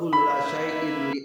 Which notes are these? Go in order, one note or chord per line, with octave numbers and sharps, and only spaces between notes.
A#3 E4 B4 E5 B5